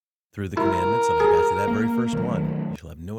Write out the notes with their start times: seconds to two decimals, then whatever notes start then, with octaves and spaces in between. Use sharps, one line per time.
0.57 E4 A#4
1.20 G#4
1.68 A#3
2.13 D#3 F#3 A3